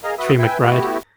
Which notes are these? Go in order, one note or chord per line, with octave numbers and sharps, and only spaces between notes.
G#4 A#4 D#5 F5 A#5
F#4 B4 E5 D#6
B4 E5 G5 G#5
A3 B3 E4 F#4 G4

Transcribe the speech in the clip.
Trey McBride.